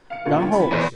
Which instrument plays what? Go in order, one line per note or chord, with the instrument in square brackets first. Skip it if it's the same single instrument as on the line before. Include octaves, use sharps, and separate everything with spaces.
[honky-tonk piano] F5 C#7
A#3 C#4 F4
G5
B5
[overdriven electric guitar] E2 [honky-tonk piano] C5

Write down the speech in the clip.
然后，